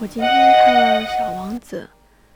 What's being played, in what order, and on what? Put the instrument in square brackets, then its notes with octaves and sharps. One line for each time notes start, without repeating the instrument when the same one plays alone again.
[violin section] D#5 F#5